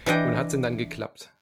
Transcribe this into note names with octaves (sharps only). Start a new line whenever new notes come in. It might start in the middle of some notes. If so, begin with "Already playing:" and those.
E3 D4 D#5 G5